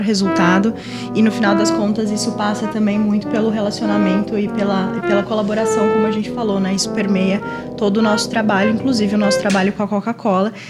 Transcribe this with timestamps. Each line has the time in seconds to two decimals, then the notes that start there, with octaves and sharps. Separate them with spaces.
0.23 F#2 C#3 F#3 B3 E4
0.83 A#2 G3 B3
1.42 D#2 C#3 F#3 A#3 E4
2.02 A#2 F3 G#3 B3
2.62 C#2 B2 G#3 D#4
2.92 D4
3.21 G#2 D#3 F#3 A3 D4
3.81 E2 C3 E3 G#3 D#4
4.41 D2 C#3 F#3 A#3
5.00 C2 B2 F#3 F4
5.60 G2 E3 A3 A4
6.20 E2 C#3 F#3 B3
6.80 C2 C3 E3 A3
7.40 E2 C3 D#3 G3 B3 A#4
7.99 C2 C3 D#3 G3 B3 A#4
8.59 F#2 D#3 G3 B3 C5
9.19 D2 C#3 F#3 C5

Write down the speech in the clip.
resultado. E no final das contas, isso passa também muito pelo relacionamento e pela, e pela colaboração, como a gente falou, né? Isso permeia todo o nosso trabalho, inclusive o nosso trabalho com a Coca-Cola.